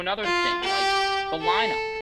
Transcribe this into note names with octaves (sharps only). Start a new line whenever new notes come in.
F4
G4
A4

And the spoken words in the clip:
another thing, like the lineup,